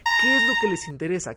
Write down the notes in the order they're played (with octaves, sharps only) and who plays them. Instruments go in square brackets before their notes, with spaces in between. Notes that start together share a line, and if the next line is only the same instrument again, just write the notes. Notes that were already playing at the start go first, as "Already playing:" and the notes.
[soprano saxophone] A#5